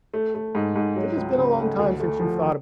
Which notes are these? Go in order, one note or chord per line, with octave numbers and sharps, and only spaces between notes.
A3
A3
G#2
G#2
F#3
C#2
C#3
A3
D2
A3
F3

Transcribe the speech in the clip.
Maybe it's been a long time since you've thought of.